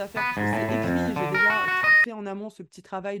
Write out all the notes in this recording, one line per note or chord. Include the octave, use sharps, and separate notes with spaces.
B3
G#2
A2
A2
F2
D3
A#4
F#4
F#4
D#5